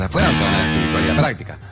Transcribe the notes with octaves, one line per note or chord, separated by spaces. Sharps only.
D#2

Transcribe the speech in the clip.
de afuera no te van a dar espiritualidad práctica